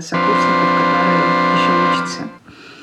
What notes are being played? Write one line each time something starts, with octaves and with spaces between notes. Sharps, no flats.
F3 C4 D4 B4 C5